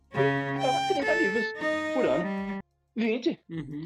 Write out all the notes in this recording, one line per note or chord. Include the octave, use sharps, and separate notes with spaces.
C#3 C#4
G5
A4
D#4 D#5
G3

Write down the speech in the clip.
ele ficava 30 livros por ano. 20, Uhum.